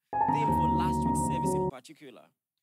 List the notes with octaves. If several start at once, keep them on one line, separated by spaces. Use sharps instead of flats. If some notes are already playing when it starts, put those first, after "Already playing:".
G#5
A5
D3 A#5
D#2
F#3
A#3
D3 A#5
D#2
F#3